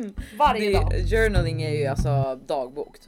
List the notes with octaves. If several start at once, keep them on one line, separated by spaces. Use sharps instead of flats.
C#4
G#3
F#1
A#2 D3
F2 C3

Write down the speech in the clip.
Varje Det, dag. journaling är ju alltså dagbok.